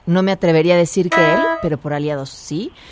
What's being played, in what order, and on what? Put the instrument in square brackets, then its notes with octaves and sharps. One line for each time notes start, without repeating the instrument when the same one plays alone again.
[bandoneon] E4 [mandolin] D#5 E5 F#5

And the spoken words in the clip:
No me atrevería a decir que él, pero por aliados sí.